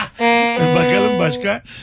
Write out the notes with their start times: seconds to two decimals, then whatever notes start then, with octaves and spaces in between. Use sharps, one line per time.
0.20 A#3
0.58 B3